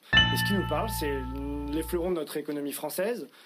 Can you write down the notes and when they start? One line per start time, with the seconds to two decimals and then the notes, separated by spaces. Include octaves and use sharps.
0.13 A#1 A5 E6 A6 F#7